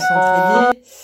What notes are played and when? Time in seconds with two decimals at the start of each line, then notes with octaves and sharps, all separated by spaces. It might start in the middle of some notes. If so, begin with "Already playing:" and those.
Already playing: F#5
0.15 F#3
0.54 B3